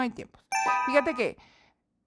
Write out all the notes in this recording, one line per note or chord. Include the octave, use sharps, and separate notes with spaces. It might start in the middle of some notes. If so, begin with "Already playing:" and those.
G5 A5
B5 D#6